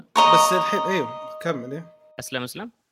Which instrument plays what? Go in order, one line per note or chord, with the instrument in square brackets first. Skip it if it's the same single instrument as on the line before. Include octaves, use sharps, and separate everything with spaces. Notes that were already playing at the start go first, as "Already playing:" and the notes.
[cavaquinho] D#5 A#5 C#6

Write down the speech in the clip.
بس الحين أيوه كمل إيه. أسلم أسلم.